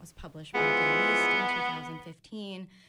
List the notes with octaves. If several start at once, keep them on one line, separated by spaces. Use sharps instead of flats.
E3 F3 G#3 B3